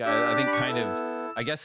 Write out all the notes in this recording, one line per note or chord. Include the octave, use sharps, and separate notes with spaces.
D4 G4 E6
D6
B5
C#6
B3 E4 A4 E6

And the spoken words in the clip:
I, I think kind of I guess